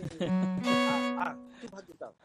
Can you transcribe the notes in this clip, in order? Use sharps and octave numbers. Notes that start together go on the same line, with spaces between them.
F#3
B3 C#5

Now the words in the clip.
ah, ah, tu bagus tau.